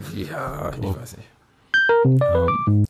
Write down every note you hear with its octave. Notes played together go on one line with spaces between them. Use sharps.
G6
A#4
C3
D5
B4
D6
G#2